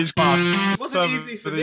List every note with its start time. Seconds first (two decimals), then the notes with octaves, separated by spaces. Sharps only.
0.18 F3
0.53 G3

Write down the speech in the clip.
he's back. It wasn't third easy for me.